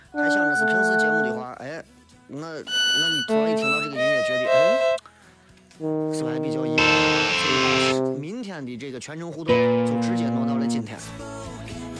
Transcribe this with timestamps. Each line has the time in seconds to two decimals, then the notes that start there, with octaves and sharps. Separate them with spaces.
0.15 D4 F#5
0.59 A3
2.70 F#6
3.29 A3
3.63 E6
3.95 D#5
4.46 C5 E5
5.82 D#3
6.78 A4 C5
7.47 C3
9.49 A#2 B4